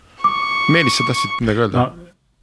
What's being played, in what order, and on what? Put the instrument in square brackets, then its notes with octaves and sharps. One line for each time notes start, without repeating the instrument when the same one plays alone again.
[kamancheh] C#6 [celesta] D6